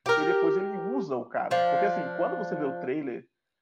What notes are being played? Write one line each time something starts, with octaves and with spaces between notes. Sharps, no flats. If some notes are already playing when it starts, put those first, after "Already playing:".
G4 A#4
F3 D4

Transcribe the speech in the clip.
e depois ele usa o cara. Porque assim, quando você vê o trailer